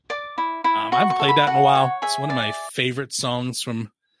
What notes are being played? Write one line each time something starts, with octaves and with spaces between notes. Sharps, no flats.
D5 D6
E4
E4
F#4 C#6
C#6
A4
B5
F#4 F#5
C#5
G#4 E5
D5